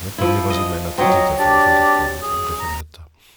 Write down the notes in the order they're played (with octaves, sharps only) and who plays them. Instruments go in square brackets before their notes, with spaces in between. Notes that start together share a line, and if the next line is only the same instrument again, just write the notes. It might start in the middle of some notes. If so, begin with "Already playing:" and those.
[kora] F3 E4
D#5
[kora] F#3 C4 [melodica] D#5 A#5
[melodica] D4 G4 D5
G#4
A#5